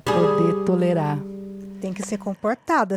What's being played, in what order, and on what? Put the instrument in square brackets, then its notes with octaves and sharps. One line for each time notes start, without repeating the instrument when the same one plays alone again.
[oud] G3 G#4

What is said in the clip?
poder tolerar. Tem que ser comportada,